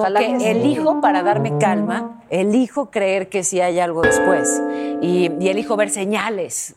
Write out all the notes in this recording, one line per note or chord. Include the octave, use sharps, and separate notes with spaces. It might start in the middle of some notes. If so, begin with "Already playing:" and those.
G#4
B3
F#3
B2
D#4
D4
D4
F4
C#3
D3
G#3
A#3
C4 D4 A4 B4 C#5 F5 G#6